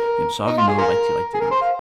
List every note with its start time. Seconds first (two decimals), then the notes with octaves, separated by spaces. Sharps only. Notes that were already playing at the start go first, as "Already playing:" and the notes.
Already playing: A#4
0.46 D#4
0.58 F4
0.68 G#4
0.78 F4 A#4
1.34 G#4
1.40 A#4
1.51 C5
1.61 F5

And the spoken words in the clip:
jamen så er vi nået rigtig, rigtig langt.